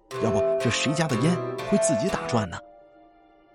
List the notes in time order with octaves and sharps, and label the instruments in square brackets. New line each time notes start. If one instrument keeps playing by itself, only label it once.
[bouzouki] C3 E3 A3
F3 A3 C4 D#4
B2 G3 C4 E4
F3 A3 D4
E3 G#3 B3 D4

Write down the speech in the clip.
要不这谁家的烟会自己打转呢？